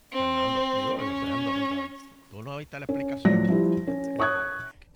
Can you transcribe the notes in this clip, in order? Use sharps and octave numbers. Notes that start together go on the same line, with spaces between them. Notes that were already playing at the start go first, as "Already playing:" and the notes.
C4
C#4
C#4
A2 F3 F#3 D5 A#6
F3 G3 E4
C#4
C#5 C#6 D#6 F#6 G#6